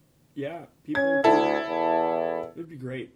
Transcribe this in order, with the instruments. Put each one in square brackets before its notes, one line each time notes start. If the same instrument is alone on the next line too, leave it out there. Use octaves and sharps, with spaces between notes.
[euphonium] C#4 [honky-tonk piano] G#6
[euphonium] D2 [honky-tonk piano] E4 A4
[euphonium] E2